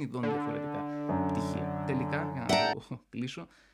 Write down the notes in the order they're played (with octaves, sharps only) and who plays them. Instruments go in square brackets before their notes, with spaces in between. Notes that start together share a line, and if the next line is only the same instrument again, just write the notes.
[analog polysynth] D3
[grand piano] F#2
[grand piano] D4 E5 [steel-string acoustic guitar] F#5 A#5 [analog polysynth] G5 A5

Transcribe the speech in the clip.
ειδών διαφορετικά πτυχία. Τελικά, για να το κλείσω,